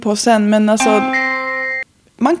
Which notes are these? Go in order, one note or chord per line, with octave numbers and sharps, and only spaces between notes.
C4
A#6 C7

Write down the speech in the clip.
på sen, men alltså... Man